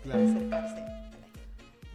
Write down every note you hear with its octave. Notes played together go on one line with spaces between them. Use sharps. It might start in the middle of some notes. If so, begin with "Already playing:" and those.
A3 B4
E5